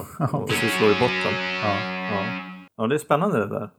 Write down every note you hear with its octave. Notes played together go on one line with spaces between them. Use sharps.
F#3 C#4